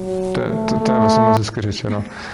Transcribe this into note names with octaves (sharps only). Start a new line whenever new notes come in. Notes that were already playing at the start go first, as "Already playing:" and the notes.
Already playing: F#3
A3
A3